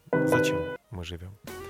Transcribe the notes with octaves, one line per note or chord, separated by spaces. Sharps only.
C3 D#3 B4
B4